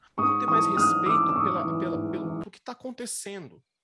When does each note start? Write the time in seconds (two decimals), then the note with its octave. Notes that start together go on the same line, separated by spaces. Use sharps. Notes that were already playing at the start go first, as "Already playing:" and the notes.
0.18 G#2 C#6 D#6
0.48 E3 C#6 D#6
0.77 G#2 D#6 F6
1.06 E3 D6 E6
1.29 E6
1.36 G#2 C#6 D#6
1.65 E3
1.94 G#2
2.24 E3